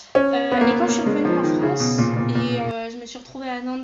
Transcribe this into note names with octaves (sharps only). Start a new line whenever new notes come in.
C#4
B3
A#3
B3
A#3
G#3
F3
D#3
C#3
B2
A#2
B2
A#2
A#2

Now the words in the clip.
Euh, et quand je suis revenue en France et je me suis retrouvée à Nantes